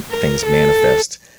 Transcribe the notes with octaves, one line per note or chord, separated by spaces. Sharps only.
A#4
A4